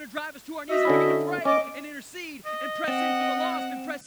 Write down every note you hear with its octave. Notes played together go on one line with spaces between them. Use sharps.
F#4 D#5 E5
D3 C#4 E4
C#4 D#5 D6
D#5
C4 F#5